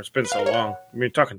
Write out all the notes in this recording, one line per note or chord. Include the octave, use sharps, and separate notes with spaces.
B4
F5
A#4
C#5
F#5